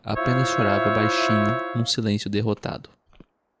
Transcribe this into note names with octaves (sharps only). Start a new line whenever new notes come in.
E4 F4 C5 C#5 E5 F5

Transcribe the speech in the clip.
apenas chorava baixinho num silêncio derrotado.